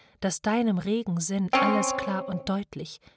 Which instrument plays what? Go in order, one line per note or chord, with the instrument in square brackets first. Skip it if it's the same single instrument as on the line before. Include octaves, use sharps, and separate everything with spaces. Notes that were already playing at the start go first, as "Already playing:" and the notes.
[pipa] C4 C#4